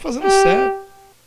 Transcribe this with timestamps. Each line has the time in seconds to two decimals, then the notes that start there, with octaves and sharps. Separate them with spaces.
0.22 G4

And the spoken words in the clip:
fazendo certo.